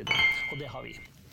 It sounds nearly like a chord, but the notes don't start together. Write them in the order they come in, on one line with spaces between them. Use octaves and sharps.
F#7 C#7 G7 C7